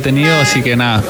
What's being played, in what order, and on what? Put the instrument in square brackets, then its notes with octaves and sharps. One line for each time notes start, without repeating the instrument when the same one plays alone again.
[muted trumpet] G#4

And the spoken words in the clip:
tenido, así que nada,